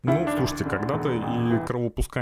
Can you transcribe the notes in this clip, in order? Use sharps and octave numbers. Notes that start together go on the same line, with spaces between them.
D2 E4
D4
D2
D3
E1
A1
E3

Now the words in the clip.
Ну, слушайте, когда-то и кровопускание